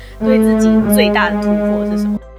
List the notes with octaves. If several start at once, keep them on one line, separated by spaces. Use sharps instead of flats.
A3
G#3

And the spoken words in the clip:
对自己最大的突破是什么？